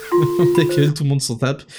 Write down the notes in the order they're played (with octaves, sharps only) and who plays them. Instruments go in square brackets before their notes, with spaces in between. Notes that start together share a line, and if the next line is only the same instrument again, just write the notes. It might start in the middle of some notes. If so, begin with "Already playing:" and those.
Already playing: [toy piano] A4
F4 C6
F4
B5
C5